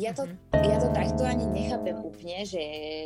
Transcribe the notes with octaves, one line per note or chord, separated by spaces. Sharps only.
D#2 G#2 C#3 A3 D#5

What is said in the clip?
Ja to, ja to takto ani nechápem úplne, že,